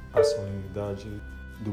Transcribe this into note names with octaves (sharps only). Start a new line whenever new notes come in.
A4 A#4 D5